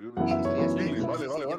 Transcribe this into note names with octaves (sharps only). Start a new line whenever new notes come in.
F#2 E3 B3 E4 F#5
E5
C#5
F#2 E3 B3 E4 C#5
B2 B3 E4